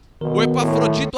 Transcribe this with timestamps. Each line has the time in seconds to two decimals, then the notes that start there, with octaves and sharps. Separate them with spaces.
0.21 B2 D#3 A#4
0.60 A2